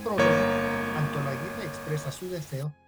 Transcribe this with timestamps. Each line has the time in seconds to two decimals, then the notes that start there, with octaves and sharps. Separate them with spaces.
0.18 G1 A#3 C#5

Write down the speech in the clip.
prólogo, Alto Laguirre expresa su deseo